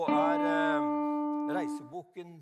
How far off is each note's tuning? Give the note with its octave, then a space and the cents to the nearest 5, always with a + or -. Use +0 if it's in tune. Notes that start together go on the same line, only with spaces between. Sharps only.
D4 +20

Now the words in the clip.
er eh, reiseboken